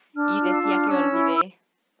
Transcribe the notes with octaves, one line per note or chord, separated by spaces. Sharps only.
D4 F6
F6
F4
E6
D4
F6
C#4 E6
E4